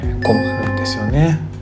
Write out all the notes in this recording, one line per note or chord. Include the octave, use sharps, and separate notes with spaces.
C4 G#5 A6